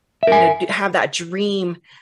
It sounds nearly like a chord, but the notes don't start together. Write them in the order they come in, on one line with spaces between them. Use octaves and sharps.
E5 A#4 G#5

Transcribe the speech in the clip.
you know, have that dream